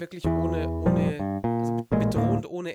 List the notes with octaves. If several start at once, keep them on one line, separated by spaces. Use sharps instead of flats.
E2 E3
F1 A#2 F3 G3
G2
A#2
A1 A#2 G#3
D2 A2 A#3